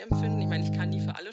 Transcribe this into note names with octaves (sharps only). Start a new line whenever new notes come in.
G#2 D#3